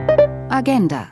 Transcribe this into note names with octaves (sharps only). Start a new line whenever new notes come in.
D#5
D5